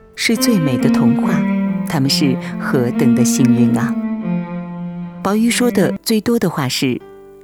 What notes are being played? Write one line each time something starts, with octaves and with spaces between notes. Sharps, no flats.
C4
A#3
G3
F3
F3
A3
A#3
A#3
A3
F3
F3
G3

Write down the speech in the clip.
是最美的童话。他们是何等的幸运啊！宝玉说的最多的话是